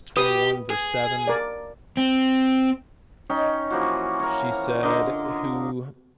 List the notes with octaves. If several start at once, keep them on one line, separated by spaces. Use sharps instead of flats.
G4 B4 D#6
G#4
A#4 D5
C4
C#4 D#4 G5
E3 F3 A#3 F#4
A#4 C#5
D3 A#4 D#5 D6